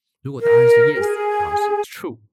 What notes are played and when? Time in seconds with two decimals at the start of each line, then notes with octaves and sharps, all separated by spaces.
0.41 A#4
0.95 G4
1.00 G#4